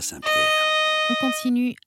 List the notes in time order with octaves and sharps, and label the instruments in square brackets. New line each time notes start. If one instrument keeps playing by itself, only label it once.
[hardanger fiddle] D#5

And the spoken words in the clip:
Saint-Pierre. On continue